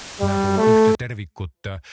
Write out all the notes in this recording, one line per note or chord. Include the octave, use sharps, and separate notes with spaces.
G3
A3